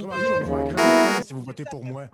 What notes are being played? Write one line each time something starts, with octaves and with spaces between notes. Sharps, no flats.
C5
D#2 C#3 F3
G3 A#3 B3 E4 F#4 G#4 A#4